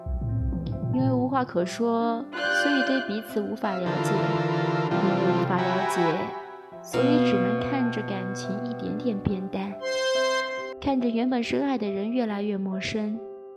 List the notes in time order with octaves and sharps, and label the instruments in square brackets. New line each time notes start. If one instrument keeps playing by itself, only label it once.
[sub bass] B1
A2
B1
E3
G#2
A#2
A#2
[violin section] F4 D5 F#6 G6
[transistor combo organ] E5 F5
D3 E3 F4 A4 A#4
C3 E3 F3 G3 F4 A4
F#4 G4 E5 G#5 A#5 B5
[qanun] B2 F5
[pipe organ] C5 C6